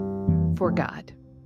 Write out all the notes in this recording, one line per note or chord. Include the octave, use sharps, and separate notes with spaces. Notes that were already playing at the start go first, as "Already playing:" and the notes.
Already playing: G2
F2 E3 A#3
F2 A2